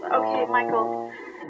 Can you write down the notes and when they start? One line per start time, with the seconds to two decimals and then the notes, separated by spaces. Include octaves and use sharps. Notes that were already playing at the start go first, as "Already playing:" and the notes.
0.12 A2
0.47 A#2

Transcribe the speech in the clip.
Okay, Michael.